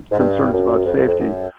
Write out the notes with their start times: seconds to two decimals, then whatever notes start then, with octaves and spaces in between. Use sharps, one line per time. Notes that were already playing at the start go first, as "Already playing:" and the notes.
0.12 G#2
0.19 G2
0.53 F#2
0.85 F2
1.07 F2
1.19 F#2